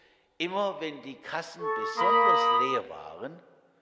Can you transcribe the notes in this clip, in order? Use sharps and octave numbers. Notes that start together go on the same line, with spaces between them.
A4 C#6
A#3 B5 D#6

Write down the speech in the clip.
immer wenn die Kassen besonders leer waren,